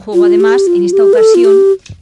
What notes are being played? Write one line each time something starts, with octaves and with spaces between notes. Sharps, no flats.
F4
G4
F4
G4
B4
A4
F4
G4